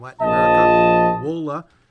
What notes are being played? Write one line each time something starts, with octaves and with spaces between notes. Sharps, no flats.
A#1 F3 D#5 A5